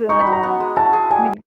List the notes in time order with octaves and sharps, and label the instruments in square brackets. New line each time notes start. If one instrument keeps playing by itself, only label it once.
[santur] D#4 [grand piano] C#6
[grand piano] B5
[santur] F#4
[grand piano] A#5
[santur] B3
G#3
[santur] E4 [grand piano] A5
[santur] G#4
[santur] G3 [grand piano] G#5